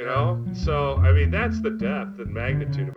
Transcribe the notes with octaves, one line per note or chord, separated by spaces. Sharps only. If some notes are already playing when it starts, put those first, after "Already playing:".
A#2
F#3
C#2
F2
E2
A3
G3
G1
D3
C#3